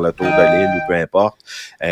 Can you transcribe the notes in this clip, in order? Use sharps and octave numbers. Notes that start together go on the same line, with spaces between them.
D#3 D#4 D#5 G5